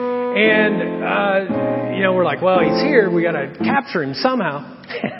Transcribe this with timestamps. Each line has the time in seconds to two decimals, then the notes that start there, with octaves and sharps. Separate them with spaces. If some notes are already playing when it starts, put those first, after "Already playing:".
Already playing: B3
0.44 F3 A3 C4 D#4
1.49 B2 G#3 C4 C#4 D#4
2.54 F3 A3 C4 C#4 E4
3.59 A2 F3 A#3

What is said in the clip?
And, uh, you know, we're like, well, he's here, we gotta capture him somehow.